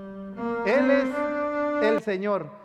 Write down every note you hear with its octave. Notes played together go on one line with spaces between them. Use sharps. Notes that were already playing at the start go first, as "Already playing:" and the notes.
Already playing: G3
A#3
C4
D4